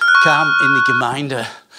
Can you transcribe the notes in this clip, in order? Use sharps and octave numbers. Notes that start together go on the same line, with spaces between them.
F6
F#6
C#6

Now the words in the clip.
kam in die Gemeinde.